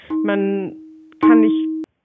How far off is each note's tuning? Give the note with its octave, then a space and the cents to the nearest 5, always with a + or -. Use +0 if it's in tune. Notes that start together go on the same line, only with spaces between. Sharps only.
D#4 +25
D#4 +30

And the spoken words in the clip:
Man kann dich